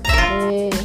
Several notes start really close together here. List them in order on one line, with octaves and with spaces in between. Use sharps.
A#5 E5 A#4 F4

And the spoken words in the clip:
É,